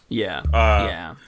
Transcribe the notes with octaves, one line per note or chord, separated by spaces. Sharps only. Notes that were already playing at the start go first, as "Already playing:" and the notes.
D2